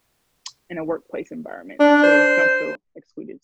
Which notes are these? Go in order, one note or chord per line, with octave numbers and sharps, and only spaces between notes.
D4
C5